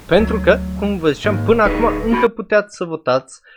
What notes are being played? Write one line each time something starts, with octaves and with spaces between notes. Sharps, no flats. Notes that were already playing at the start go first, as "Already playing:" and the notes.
D2 F#3
D#2 G#2
D1 D#4 G#4 B4
A#3 F#4 B5